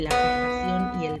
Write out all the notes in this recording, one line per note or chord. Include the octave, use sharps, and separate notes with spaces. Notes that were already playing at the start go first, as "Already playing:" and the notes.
B3